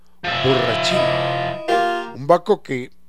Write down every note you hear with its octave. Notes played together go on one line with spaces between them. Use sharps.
F3 E5
E4 D#5
A#3 F4 G4 A#4